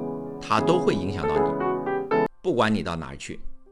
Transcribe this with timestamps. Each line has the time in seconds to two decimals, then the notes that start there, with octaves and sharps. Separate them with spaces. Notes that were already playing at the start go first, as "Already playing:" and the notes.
Already playing: E2 C#3 E3 G#3 B3
0.57 E2 C#3 E3 G#3 B3 G#4
1.23 A4
1.35 E2 C#3 E3 G#3 B3 G#4
1.60 F#4
1.86 G4
2.11 C#3 E3 G#3 B3 A4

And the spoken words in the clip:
它都会影响到你。不管你到哪儿去，